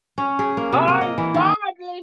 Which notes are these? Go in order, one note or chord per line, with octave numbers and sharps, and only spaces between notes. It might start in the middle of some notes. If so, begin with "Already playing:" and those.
C#4
G#4
A#3
C3
A#3
D#5
E3
D#3